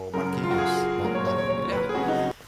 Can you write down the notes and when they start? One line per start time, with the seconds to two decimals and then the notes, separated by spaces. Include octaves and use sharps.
0.13 F#2 C#3 F#3 A#4
0.43 F4
0.51 F#4
0.58 G#4
1.04 A#2 F#3 A#4
1.15 C#5
1.27 C#5
1.38 C#5
1.49 C#5
1.72 B4
1.89 G#4
1.95 F2 C#3 F#3 F#4
2.08 D#4